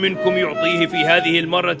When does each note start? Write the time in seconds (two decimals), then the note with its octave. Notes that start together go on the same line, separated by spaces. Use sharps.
0.16 D#5
0.54 E5
0.93 F#5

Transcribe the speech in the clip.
منكم يعطيه في هذه المرة